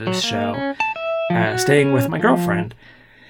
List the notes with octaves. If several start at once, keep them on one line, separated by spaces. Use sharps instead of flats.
F#3
A#3
C#4
A5
E5
F3
F#4
C#4
F3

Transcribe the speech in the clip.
this show, uh, staying with my girlfriend.